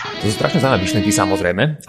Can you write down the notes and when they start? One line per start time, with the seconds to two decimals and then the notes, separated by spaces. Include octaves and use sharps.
0.05 G#4
0.15 E4
0.20 F#4
0.37 E4
0.54 E4
0.71 D#4
1.03 D#4